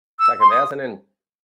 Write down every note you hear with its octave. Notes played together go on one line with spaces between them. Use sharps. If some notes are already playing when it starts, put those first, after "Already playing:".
E6
C6
D#6